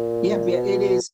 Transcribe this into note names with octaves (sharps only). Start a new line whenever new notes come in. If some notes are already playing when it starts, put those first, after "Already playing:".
Already playing: A#2
B2